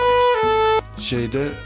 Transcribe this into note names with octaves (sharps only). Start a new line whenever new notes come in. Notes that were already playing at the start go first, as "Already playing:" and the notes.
Already playing: B4
A4